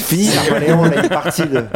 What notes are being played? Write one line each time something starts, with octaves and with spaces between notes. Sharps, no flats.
D3
E3